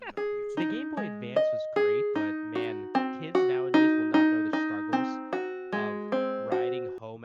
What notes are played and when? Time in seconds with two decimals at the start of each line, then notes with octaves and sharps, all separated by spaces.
0.17 G#4
0.57 D#4
0.97 G#3
1.36 D#5
1.76 G#4
2.15 D#4
2.55 F#4
2.95 C4
3.35 F#4
3.74 D#4
4.14 D#4
4.53 D#4
4.93 C4
5.33 F#4
5.73 G#3
6.12 C4
6.52 F#4